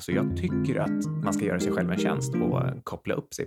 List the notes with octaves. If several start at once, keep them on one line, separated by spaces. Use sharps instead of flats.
D3 G#3 C4 F4
F2
D3 G#3 C4 F4
D#3
G#3 D4
D#3
G#3 D4
F3
G#3 D#4 G4 A#4
F3
G#3 D#4 G4 A#4
C3
F3 A#3 D4 F4
C3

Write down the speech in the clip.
Så jag tycker att man ska göra sig själv en tjänst och koppla upp sig